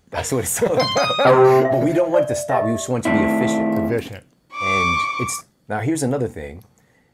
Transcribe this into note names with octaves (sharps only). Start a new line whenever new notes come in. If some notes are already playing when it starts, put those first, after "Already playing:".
C6
D#6
C3
E5
D5
G4 D#5 E5
E2 D#3 A3 C4 D4 E4
C#6 D6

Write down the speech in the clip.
That's what it's all about. but we don't want it to stop. We just want it to be efficient. Efficient. And it's now here's another thing.